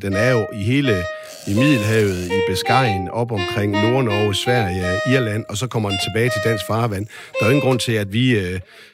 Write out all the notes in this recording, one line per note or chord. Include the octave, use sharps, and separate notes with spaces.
D#5
D#5
C5
A#4
G4
F4
D#4
F4
G4
D#5
F5
D#5
C5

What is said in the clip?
Den er jo i hele i Middelhavet, i Biscayen, op omkring Nord-Norge, Sverige, Irland, og så kommer den tilbage til dansk farvand. Der er jo ingen grund til, at vi øh,